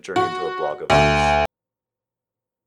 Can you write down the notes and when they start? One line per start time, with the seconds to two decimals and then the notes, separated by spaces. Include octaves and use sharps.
0.16 F#4
0.90 D2